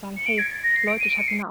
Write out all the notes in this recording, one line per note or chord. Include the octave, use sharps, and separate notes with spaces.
C#7
D7
G#6
A6
A#6
C7
D7
D#7
D7
C#7
C7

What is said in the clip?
sagen, hey Leute, ich habe hier eine